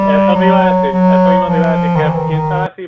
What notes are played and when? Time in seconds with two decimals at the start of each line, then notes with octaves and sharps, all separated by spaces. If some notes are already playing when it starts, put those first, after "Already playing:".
Already playing: G3
0.35 F#3
0.91 F#3
1.48 F3
1.96 D#3
2.04 E3
2.17 D#3
2.32 D#3